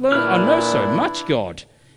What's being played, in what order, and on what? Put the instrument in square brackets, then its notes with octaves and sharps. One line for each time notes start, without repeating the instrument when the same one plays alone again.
[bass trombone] A#2 [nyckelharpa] D4 E4 [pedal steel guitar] B4 F6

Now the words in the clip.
learned, I know so much, God.